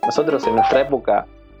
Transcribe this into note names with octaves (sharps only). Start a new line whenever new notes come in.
G#5
E4
C#4
A#4
G5
E5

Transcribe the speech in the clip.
Nosotros en nuestra época